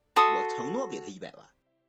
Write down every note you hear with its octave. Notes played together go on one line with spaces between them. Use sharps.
F#4 A4 C6 D#6